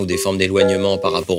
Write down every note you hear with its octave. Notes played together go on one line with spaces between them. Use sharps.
G4
B4 D#5 G#5
G4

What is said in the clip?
ou des formes d'éloignement par rapport